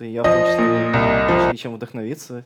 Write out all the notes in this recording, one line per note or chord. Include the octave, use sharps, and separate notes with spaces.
F3 D#5
A#2
C2
F3